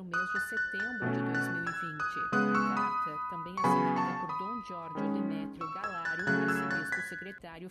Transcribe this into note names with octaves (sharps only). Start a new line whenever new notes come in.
D#6 F#6
F#6 A6
F#6 A6
F#6 A6
B2 A3 C#4
F#6 A6
E6 G#6
D#6 F#6
C#3 G#3 B3 D#6 F#6
C#6 E6
B5 D#6
C#6
C#3 F#3 B3 G#5 B5
A5 C#6
B5 D#6
D#3 G#3 C#4
C#6 E6
E6 G#6
F#6 A6
G#6
C#3 F#3 A3 C#4 F#6 A6
E6 G#6
F#6 A6
G#6 B6